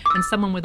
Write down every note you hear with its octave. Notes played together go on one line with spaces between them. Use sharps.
D6 E6 A6